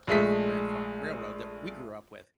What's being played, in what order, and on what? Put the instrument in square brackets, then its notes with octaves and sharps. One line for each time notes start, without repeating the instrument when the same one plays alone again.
[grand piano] A#1 G#3 A3 B6